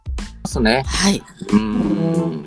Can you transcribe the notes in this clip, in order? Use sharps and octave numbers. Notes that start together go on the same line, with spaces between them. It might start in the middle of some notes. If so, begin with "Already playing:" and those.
B3
F3
D#4
F3
E3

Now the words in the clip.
りますね。はい。うーん。